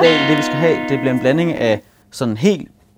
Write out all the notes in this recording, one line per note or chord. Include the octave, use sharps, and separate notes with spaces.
B3 D#4 F4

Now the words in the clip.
dag, i det vi skal have. Det bliver en blanding af sådan helt